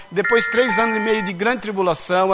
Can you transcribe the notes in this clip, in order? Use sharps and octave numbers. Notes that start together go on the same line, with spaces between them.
F6 A6 A#6 C7
A5 A#6 D7